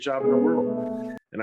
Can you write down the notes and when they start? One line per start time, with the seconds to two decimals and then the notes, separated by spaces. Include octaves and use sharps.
0.20 B2 G#3 B3 G#4
0.62 B2 A3